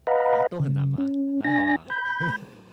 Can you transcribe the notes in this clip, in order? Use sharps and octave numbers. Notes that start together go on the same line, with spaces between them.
B4 D#5 F5 F#5 A#5 B5
C#3
C#4
D4 G#5 A#6
B5 G6